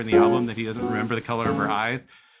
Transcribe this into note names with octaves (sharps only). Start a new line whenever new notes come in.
G#3 C#4 F4 A4
B3 D4 F#4
C#3 E3 A3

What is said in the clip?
in the album that he doesn't remember the color of her eyes.